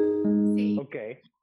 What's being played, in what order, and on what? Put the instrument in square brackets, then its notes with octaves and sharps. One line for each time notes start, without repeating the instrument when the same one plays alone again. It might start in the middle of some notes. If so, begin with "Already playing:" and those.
Already playing: [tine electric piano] D#4 [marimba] G#4
[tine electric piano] G#3